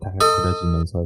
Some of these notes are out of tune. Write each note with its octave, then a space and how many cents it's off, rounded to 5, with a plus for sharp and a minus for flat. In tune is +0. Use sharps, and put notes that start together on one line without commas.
A4 +30 D#5 +0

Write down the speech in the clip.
다 그려지면서